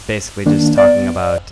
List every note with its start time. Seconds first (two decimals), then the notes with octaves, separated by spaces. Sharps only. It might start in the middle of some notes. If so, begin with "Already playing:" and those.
0.46 D#3 A#3 D4
0.78 B3 D5